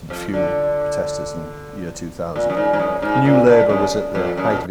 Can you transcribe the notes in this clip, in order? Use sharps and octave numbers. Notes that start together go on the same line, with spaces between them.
F2 F3
D3
A#2
F#2
G#2
G#2
F#2
G#2
A#2
B2
F#2
F2
F#2
B2